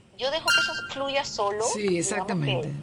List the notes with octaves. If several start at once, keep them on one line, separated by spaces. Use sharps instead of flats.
F6 G6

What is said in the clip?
yo dejo que eso fluya solo Sí, exactamente.